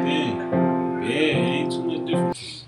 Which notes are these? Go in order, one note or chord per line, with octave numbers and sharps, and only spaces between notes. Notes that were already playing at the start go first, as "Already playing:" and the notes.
Already playing: C2 C3 F3 C4
C2 C3 F3 C4
C2 C3 F3 C4
C3 F3 C4